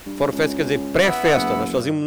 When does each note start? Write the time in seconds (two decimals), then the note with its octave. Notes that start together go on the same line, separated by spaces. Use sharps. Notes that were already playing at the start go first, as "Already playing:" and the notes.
0.06 G2
0.33 C#2
1.05 B3 E5 F#5 B5
1.36 F#1